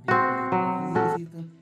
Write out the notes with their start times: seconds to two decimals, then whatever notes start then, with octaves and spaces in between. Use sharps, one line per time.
0.08 C4 F#4
0.52 F#3
0.95 C#4 F#4 A4